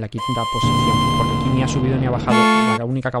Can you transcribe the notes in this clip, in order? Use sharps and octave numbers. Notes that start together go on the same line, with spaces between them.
C6
E1 A#2 D3
A3 F4 A4 C#6